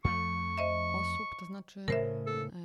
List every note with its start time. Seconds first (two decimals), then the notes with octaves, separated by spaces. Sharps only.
0.04 F2 F3 A3 C#6
0.58 C5 D#5 E5
1.88 A2 C#3 A#4 C5 E5
2.27 A4